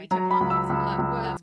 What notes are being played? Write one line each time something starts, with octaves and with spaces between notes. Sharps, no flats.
F#3 A#5
B5
C#2
E6
C#2
C#2